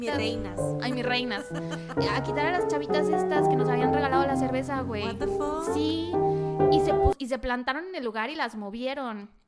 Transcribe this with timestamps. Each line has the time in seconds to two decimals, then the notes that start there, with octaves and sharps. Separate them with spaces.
0.12 G2 B4
0.58 D3 C5
1.04 G#3 B4
1.50 E3
1.97 C#2 A#4
2.28 G#4
2.43 C#3
2.58 A4
2.89 F#3 G#4
3.13 F#4
3.35 D#3 G4
3.59 G#4
3.81 F2 A4
4.12 F4
4.28 C3
4.75 F#2
5.20 G#3 G4
5.67 F#2 A4
6.13 D#3 G4
6.59 D2 G4
6.90 G4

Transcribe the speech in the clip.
mis reinas. Ay, mis reinas. A quitar a las chavitas estas que nos habían regalado la cerveza, güey. What the fuck? Sí. Y se, y se plantaron en el lugar y las movieron.